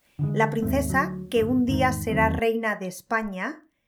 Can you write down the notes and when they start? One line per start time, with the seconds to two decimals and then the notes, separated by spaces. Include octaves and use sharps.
0.19 D3 E3 G#3
0.62 D#2 G#2 A3 C4
0.89 D2 F#3
1.36 D1 G2
1.68 E2 G#2 D#3 E3
2.09 E2 D#3 F#3 C4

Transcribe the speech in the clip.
La princesa que un día será reina de España